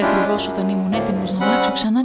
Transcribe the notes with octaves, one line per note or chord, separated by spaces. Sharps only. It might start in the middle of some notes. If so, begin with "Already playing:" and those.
G#3 C#4 D4 E4 F4 G4
F#2
D2 A2 A#3
D2 G2
G3 C4 C#4 F#5 B5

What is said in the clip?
ακριβώς όταν ήμουν έτοιμος να αλλάξω ξανά